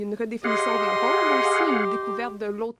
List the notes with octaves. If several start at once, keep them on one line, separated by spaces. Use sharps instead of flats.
G4 G#4 D#5 F5 F#5 C6